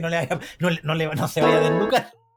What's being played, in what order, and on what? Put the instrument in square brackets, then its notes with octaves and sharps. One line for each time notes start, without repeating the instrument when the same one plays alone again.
[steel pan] B3 E4 A4 [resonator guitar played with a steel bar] D#4 G#4 C#5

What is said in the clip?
no le, vaya- no, no, le- no se vaya a desnucar,